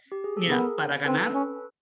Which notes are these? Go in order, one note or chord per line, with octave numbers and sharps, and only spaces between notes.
G4
G#4
A4
B3 G#4 A#4
C4 A4 B4
C#4